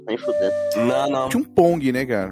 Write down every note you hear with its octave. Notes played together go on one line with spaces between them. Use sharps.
D5